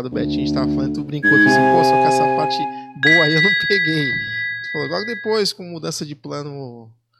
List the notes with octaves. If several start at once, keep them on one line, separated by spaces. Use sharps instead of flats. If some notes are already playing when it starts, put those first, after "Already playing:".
D2
G#2 G#6
C3 G#5
G#6 B6